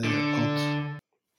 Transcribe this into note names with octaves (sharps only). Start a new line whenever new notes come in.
D3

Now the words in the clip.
od,